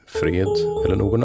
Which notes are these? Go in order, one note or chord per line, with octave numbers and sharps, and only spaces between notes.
D#2 A4
E3 G#4
C#2 A4